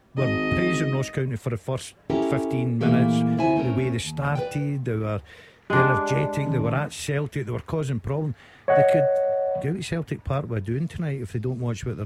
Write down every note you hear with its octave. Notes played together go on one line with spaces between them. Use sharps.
G#1 D#5
C#4 E4 G4 A4 A#4
A#2 E3 A3 A#3 G4
D2 C3 E4 C5 G#5
A3 C4 C#4 A#4
D#2
B4 D5 G5
G#3 D4 G4
D#3 C#4
C#5 D#5 F#5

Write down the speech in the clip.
We're praising Ross County for the first 15 minutes, the way they started. They were energetic. They were at Celtic. They were causing problems. They could go out to Celtic Park what they're doing tonight if they don't watch what they're